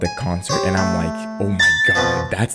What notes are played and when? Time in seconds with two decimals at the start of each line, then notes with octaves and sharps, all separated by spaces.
0.05 G#5
0.49 G4 C5 C#5
0.77 A3
1.59 A#5 B5 A6
1.95 F2 B2 F3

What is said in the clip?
the concert, and I'm like, oh my god, that's